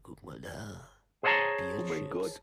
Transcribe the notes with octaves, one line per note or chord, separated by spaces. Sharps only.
G#4 C5 C#5 D#5 A5 A#5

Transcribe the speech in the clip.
guck mal da. Bierchips Oh mein Gott.